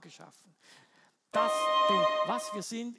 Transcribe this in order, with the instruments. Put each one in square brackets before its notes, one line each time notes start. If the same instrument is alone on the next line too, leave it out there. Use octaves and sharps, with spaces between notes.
[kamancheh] D#5 C6